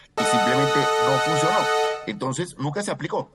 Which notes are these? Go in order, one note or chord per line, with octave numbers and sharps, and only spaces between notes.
A4 D#5 F#5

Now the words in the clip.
y simplemente no funcionó. Entonces, nunca se aplicó.